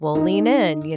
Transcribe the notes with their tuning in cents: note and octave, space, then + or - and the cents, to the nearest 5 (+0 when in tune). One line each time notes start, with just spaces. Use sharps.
D#4 +0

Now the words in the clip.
well, lean in, you